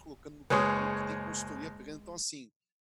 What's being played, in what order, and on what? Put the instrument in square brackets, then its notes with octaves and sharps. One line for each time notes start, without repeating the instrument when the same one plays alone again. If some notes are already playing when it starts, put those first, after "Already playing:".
[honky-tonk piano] F#1 G#4 C#5 [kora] G#3 B4